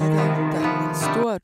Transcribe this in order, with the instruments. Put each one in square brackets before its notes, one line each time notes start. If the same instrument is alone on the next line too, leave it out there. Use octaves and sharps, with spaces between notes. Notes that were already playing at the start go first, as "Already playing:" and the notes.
Already playing: [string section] D#3 [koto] G#3
[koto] C3 F3 B3
C3 F3 B3
C3 D#3 G3 B3 D4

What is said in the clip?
og der, stort. der er stort,